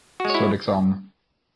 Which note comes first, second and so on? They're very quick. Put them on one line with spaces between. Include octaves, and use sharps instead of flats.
F#4 G#3 C#5 E4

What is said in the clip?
så liksom